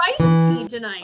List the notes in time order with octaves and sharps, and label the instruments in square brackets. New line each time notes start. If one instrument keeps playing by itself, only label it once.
[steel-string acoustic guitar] E3